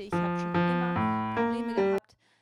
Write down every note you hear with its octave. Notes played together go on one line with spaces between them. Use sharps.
F3
F3
A2
A#3
G3